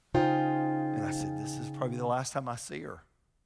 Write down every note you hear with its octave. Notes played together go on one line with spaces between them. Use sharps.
C#3 D#4 F4 C5 G5